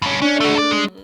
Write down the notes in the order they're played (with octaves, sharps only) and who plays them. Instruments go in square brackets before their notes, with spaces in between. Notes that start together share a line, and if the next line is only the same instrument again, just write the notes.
[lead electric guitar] G2 C#4
[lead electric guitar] C#4 [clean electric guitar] D4
[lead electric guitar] A3 F#4
A4 D5
G#3